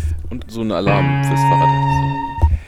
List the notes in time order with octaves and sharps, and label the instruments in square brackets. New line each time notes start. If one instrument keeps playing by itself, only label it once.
[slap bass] C#3
[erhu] A#5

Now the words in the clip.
Und so einen Alarm fürs Fahrrad hattest du auch, ne?